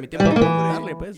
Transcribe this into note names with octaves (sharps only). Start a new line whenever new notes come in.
G3
E3
D#4
A#3
E3